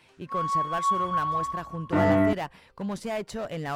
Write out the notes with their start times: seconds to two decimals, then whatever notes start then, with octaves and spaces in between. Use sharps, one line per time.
0.30 C#6
1.92 G2 E5